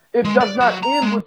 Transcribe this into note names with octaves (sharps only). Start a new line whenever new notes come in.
G#3
D5
F#3
A#5
G#3